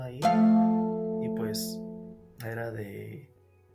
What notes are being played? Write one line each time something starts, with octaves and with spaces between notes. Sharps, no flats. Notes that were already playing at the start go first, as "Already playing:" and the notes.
F3 A3 F5